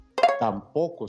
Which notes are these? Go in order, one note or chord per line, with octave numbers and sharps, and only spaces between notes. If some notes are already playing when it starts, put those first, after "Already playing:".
C5
F5
C#5